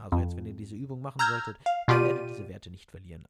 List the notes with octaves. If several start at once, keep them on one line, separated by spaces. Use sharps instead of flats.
F2
A#5 E6 F6 G6 G#6
F5
B2 F4 G4 D5 D#7